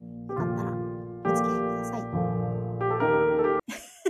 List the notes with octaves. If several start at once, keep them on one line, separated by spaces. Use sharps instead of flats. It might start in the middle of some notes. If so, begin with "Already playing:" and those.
Already playing: A#1 A#2 F3
G4
A#1 A#2 F3 A3 F4
A#1 A#2 F3 A3 G4
A#1 A#2 F3 A3
G4
A4
D#2 D#3 A3 A#4
A4
G4